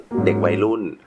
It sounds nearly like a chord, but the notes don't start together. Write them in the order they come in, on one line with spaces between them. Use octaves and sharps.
A#3 F#3 G#2 C#4